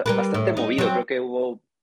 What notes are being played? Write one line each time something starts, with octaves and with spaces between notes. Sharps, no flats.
G3 A#4 B4
A2
D#4
F#3 C4